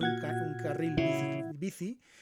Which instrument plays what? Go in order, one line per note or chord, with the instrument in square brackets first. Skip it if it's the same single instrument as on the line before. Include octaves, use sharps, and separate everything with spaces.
[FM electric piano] A#2 F#5 G#6 [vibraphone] F4 F#4
[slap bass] C#3 [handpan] E4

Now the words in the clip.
un, carril bici,